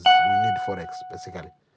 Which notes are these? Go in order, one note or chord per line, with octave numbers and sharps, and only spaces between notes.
F#5